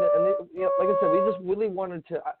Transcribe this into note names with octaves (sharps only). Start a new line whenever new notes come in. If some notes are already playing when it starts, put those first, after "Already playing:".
Already playing: D5
C#5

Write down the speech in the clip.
The, and they, you know, like I said, we just really wanted to.